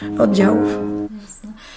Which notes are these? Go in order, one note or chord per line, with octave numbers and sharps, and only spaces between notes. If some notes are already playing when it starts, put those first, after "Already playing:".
G#2
G#3 C4
G#2
G#3 C4
G#2